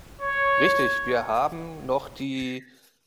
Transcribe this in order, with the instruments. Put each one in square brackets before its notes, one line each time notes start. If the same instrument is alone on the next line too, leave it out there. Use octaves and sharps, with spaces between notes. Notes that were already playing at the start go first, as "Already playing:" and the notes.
[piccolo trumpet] C#5